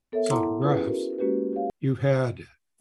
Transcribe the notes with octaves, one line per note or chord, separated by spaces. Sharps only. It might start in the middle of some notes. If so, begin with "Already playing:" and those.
B3 A4 A#4 C#5 E5
E4 F#5 A5 A#5 C6 D6
C#4 E4 F4 G4 G#4 B4
F#4 A#4
G#3 A#3 C#4 F#4 G4 B4
G4 C#5 F5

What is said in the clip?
set of graphs, you've had